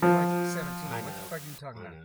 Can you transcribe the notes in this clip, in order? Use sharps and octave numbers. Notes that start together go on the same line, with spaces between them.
F3